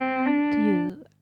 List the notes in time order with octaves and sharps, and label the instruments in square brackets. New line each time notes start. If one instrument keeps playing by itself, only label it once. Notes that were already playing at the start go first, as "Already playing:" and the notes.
Already playing: [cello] C4
D4